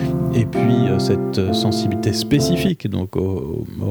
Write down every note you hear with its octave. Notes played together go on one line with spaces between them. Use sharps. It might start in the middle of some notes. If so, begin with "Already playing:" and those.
Already playing: D2 C3 F3
C3 G3 F4
A2 A3 F4
D2 D3 A3 C4 F4